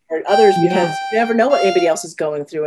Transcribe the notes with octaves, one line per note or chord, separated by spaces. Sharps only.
G5
G5
F5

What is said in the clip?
Or others, because yeah. you never know what anybody else is going through.